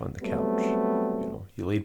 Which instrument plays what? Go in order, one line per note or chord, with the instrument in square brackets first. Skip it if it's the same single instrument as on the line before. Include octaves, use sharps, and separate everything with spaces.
[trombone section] F#3 G3 A3 B3 C4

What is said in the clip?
on the couch. You know, you lead